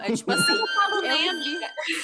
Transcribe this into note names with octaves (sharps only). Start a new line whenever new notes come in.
F6
G6
G6